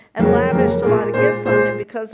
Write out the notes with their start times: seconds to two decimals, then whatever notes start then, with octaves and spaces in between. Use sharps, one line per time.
0.19 F2 C#3 F#3 A#3 A#4
0.51 F2 C#3 F#3 A#3 A#4
0.82 A#2 G#3 A#4
1.14 A#2 G#3 C5
1.45 A#2 G#3 C5